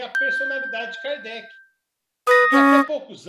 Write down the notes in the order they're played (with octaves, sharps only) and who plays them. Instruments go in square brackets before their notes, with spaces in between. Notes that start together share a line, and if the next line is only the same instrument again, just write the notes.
[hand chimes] G6
[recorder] B4 [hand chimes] D#6 A#6
[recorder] C#4